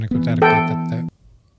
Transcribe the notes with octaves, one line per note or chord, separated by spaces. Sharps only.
E3 B3
A4 G5